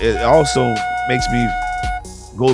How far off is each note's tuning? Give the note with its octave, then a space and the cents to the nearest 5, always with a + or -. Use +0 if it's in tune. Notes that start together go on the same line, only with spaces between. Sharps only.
F#5 -30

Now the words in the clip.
it also makes me go